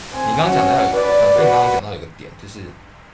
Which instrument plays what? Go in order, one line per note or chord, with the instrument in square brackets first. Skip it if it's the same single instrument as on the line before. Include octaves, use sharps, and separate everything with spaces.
[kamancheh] C4 G#5
C#4 F#4
B4 D5
F#4 B4